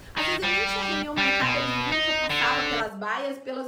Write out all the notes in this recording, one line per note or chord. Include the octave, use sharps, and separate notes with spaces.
D#3
G3
G3
B2
D#4
D3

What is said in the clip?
Às vezes eu nem tinha reunião marcada, eles viam que eu passava pelas baias, pelas